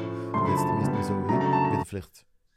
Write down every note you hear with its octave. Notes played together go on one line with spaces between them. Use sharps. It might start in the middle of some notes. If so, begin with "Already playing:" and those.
Already playing: A2 F3 A3 C#4
F#2 C#3 F3 A3 D4 C6
B5
A5
A5
D3 G3 B3
C#3 F#3 A3 D4 A#5
A#5
A5
A#5